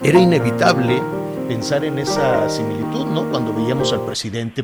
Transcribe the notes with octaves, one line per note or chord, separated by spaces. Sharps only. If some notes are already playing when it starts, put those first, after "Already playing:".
Already playing: A#2 F3 C4 G5
A#2 F5 A#5
A#2 A#4
F3 G4
D#3 A#4
G3
C4
D#3
D#3
G3 G4
A#4
C5
D#3 A#4 D#5
A#3
D#3
A#3
D#3
A#3
A#2 G4 C5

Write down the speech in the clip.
era inevitable pensar en esa similitud, ¿no? Cuando veíamos al presidente